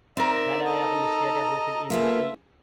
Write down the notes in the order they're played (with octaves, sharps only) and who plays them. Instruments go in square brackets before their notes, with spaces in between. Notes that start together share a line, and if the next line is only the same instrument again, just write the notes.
[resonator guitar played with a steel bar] C4 A#4 [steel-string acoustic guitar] D#4 [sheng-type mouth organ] D5 E5
[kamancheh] A4 A#5 [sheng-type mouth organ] D#5
[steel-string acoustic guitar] A#3 B3 A4 [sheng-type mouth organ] F4 [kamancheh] E5